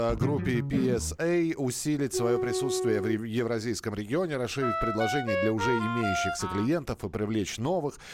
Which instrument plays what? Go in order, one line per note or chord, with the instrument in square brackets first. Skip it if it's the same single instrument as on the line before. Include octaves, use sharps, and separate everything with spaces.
[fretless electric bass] G#1
A2 C3 F3 D4
G2 F3 F#3
C#3
B2 F#3 G3 A3
D#2
[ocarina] F#4
[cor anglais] E5
F#5
C#5
A#4
F4
F5
F#3